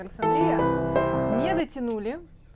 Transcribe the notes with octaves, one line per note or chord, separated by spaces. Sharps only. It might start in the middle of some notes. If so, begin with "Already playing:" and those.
E3 A4
E3
C2 B4
E3
C3 C5
C2
C3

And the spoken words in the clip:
Александрия, не дотянули,